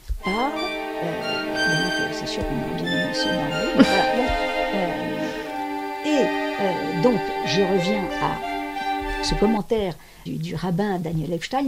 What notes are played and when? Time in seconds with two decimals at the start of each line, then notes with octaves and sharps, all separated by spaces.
0.23 A3 D#4 G4 C6
0.56 D6
1.22 F6
1.54 G6
2.86 C4 D#4 A4 A6
3.19 G6
3.51 F6
3.84 G5
4.17 F5
5.47 D4 G4
6.13 D#5
7.44 D#5
7.77 C5
8.10 D4 G4 D5
8.42 F5
8.75 G5
9.08 A5